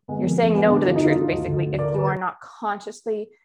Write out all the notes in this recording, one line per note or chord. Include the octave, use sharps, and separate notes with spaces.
D3 G#3 B3
F2 A#3
F2 A#3
F2 G#3 B3
D3 A#3 D4
D3 F4
D#4
D3 D4 F4
D3
D2
D2
D3
D3 A#4 D5
D3 G#4 B4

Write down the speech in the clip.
You're mm-hmm. saying no to the truth, basically, if you are not consciously